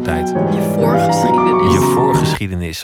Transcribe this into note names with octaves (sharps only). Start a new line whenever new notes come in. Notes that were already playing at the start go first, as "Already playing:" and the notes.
Already playing: B2 F#3
G5
G#2 E3 G3 C#5
D5
G2 E3 G3
F5
A#5
B2 F#3 A#5
D6
C#6
E2 C#3 F#3 C6
A#5
A5
D#3 G3 A#5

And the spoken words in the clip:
tijd. Je voorgeschiedenis. Je voorgeschiedenis